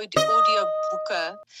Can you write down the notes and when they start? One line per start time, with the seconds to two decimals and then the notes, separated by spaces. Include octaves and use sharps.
0.16 D#5